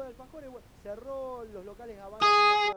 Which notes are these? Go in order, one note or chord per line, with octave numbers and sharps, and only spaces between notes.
G#4 D#6